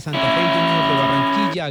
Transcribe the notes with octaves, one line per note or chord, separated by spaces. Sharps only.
C#4 E4